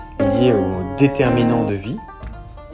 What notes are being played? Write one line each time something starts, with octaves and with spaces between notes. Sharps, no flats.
C4 C#4
C#3
D#3 C4